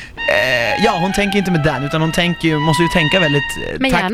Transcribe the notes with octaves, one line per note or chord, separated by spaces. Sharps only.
A#5
G#5
G5
E5
A#5
B5
A#5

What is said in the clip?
Eh, ja, hon tänker inte med den, utan hon tänker ju, måste ju tänka väldigt eh, Med hjärnan.